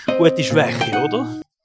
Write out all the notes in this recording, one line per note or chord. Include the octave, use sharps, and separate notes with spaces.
C4 D#5
A#2
G5
D#4 F#5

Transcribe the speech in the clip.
Gute Schwäche, oder?